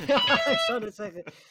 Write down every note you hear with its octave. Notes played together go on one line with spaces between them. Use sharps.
B5
C#5
E5